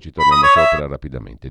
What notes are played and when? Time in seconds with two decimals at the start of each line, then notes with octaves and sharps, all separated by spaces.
0.19 B5
0.31 D#6
0.43 C#5
0.56 E5